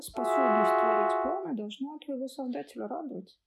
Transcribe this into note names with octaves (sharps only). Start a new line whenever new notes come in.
F4 F#4 G#4 E5